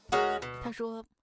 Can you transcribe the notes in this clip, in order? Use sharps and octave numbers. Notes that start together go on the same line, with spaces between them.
G#3 C#4 F#4 A#4
B2